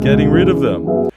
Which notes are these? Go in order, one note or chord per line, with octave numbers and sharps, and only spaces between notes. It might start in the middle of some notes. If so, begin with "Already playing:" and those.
Already playing: C#2 B2 G#3
E3 C#4 E4 G#4
F#3 B3 G#4 E5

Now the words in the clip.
getting rid of them.